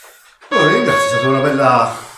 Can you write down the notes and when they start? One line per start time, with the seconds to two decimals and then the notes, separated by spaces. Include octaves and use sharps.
0.52 C#5
0.87 C#5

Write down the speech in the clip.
Oh, vi ringrazio, è stata una bella,